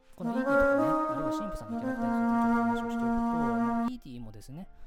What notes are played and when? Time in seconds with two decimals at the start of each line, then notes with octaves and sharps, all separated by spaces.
0.22 A#3
0.34 C4
0.45 C#4
0.77 D#4
1.07 D#4
1.15 C#4
1.21 D#4
1.68 A#3
1.81 C4
1.96 A#3
2.91 A#3